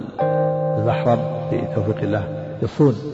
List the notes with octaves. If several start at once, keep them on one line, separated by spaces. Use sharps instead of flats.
D#3 C5 D5 G5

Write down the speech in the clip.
المحرم بتوفيق الله يصون